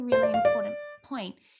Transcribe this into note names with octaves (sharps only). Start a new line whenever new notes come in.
C5
D5
F5
D5